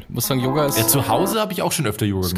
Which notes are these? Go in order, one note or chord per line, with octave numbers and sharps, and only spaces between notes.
G#3
C4 E4
G#3
E4 A#4
C#3
E3 G3 C4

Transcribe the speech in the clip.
Ich muss sagen, Yoga ist, Ja, zu Hause habe ich auch schon öfter Yoga gemacht,